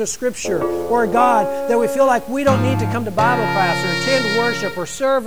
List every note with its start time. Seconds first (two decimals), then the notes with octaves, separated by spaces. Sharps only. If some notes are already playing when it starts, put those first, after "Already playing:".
0.45 F2
0.61 F4 G#4 D5
1.17 C#4 G4 G#5
2.47 G#2 F3
3.19 C#3 F3 A#4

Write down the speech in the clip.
of Scripture or God that we feel like we don't need to come to Bible class or attend worship or serve